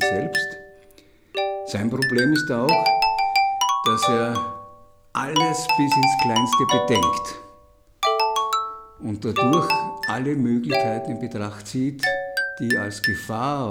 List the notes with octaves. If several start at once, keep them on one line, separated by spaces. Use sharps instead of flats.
G4 D5 F#5 A6
A6
G4 D5 G5
A6
G6
F#6
A4 E5 G5 A5
G5
A5
G5
G5
B5
C#6
D6
B4 D5 G5 D6
C#6
B4 F#5 B5
A5
A5
G5
A5
B5
C#6
B4 D5 F#5 B5
B5
C#6
A4 E5 G5 D6
A5
C#6
E6
G4 D5 G5 D6
C#6
A5
A6
G4 C#5 E5 G5
C#5 F#5 A6
G6
A6
A6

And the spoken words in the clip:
selbst. Sein Problem ist auch, dass er alles bis ins Kleinste bedenkt und dadurch alle Möglichkeiten in Betracht zieht, die als Gefahr